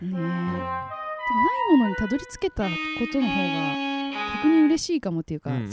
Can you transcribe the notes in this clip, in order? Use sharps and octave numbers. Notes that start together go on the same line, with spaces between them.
C4
C4
D#5
B5
A#5
B4
D#4
C#4
G#3